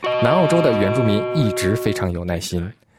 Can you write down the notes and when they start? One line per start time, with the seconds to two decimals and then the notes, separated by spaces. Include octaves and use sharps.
0.04 F#4 D#5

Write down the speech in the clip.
南澳洲的原住民一直非常有耐心。